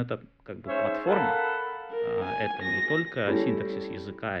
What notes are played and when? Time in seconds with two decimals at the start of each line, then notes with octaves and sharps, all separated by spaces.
0.67 G#2 C#4 C5 C#5 E5
1.07 A4 A#4 F5 F#5 B5
1.91 A#4
2.24 G#5
2.62 A#6
3.27 G3 A3 C#4 E4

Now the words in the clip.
это как бы платформа, а, это не только синтаксис языка,